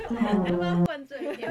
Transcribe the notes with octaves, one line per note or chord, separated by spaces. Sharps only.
A#3
G#3
F#3
F3